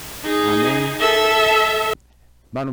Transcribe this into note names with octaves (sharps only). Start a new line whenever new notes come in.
D#4 G#4
A4 E5